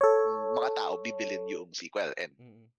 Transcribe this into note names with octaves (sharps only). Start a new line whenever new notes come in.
A4 C#5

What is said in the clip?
mga tao bibilin yung sequel and mm.